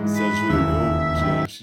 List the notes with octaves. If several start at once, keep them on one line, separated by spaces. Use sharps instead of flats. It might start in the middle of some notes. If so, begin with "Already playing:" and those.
Already playing: G#2 E3 G#3
B4
E1 D#2 C#3 E3 A#3 E5
F#1 F#2 D#3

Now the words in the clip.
se ajoelhou diante